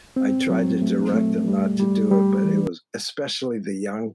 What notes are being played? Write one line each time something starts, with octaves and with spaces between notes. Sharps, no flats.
C4
F#3
A3
A3
G3
G3
G3
E3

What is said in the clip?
I tried to direct them not to do it, but it was especially the young